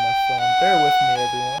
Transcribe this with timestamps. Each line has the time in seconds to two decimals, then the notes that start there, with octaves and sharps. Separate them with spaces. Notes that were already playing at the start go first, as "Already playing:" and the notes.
Already playing: G5
0.40 F#5
1.18 G#5